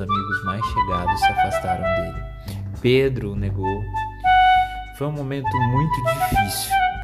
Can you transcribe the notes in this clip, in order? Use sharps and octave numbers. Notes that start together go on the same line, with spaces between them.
D6
E6
F#6
D6
C6
B5
D6
A5
G5
F#5
E5
F#5
E5
A5
A5
F#5
A5
B5
A5
B5
B5
E5
F#5
G5
G5
F#5